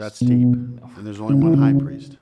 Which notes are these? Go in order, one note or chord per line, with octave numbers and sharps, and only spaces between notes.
B2
C#3
E3
C#3